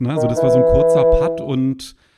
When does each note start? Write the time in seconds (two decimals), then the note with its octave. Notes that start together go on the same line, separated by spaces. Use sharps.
0.15 D#3
0.37 E3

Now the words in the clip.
Ne? Also das war so ein kurzer Putt und